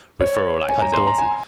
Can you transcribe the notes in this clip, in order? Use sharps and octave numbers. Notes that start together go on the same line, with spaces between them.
C#5
G#5
A#5
C6
A#5
G#5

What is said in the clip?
referral 来的这样子，